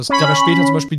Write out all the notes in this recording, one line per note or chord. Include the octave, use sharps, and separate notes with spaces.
C#4 B5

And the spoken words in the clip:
es gab ja später zum Beispiel